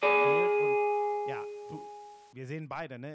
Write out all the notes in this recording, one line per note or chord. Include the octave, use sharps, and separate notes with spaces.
G#4 D5